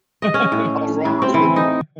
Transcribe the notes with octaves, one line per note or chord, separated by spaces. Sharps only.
D#5
C#4
A2
A2
C4
E3
D#4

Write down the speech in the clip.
Oh, Rotted.